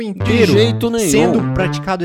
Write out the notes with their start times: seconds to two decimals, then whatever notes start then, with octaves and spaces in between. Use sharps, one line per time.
0.20 G2
0.52 A2
1.18 A#2
1.38 C3
1.60 D3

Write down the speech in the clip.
inteiro? jeito nenhum. Sendo praticado